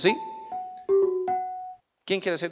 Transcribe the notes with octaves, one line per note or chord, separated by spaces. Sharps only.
A5
F#5
G4
F#4
F#5